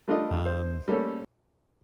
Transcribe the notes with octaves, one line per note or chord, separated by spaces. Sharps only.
G3 A3 D4 F4 A4 D#5
C5
G3 A3 A#3 C#4 A4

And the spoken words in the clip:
Um,